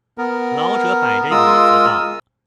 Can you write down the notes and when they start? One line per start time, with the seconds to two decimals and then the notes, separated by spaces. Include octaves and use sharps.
0.18 B3 A#4
1.31 G#3 F4 A#4 D#6 E6